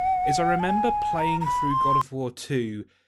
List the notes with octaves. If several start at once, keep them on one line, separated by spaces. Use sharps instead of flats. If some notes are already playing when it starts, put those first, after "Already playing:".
Already playing: F#5
A5
G#5
A#5
A#5
B5
C6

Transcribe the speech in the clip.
Is I remember playing through God of War 2